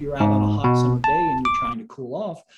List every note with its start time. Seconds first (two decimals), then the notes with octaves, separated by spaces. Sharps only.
0.20 G#2
0.64 B2
1.04 A5
1.45 D6